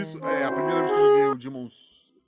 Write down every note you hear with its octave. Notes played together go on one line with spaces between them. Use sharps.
D3 C#4 C5
C4 E4 F#4
G#4